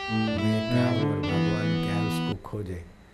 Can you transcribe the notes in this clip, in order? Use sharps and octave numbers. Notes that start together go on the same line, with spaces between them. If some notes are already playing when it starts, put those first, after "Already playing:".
Already playing: G4
A2
D4
A2 E4
B2
D3
D4
E3 B3
E3
E3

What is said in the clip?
मैं क्या हूँ और भगवान क्या है उसको खोजे